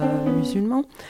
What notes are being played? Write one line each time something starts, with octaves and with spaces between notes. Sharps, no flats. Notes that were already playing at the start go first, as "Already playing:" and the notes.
C4 D4
B3 C#4